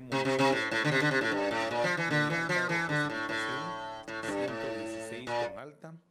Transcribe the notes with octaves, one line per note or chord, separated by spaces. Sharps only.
C3
C3
C3
A2
A2
D3
C3
D3
C3
A2
G2
A2
A#2
F3
E3
D3
E3
F3
E3
D3
A2
A2
A2
A2
G2
A2
A#2